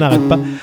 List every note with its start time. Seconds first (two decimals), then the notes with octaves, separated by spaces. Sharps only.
0.11 D#3
0.18 C#3